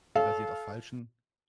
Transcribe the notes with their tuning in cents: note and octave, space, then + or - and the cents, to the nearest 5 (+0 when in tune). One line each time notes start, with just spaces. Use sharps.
A4 -30 C#5 +0 F5 -15